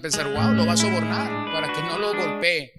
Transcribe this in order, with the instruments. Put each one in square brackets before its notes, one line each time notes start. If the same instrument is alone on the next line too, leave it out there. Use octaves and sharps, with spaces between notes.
[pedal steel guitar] G#3
[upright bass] A2 [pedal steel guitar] C#4
[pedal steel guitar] G#3
E4
G#3
D4
B4
F#4
G#3
D4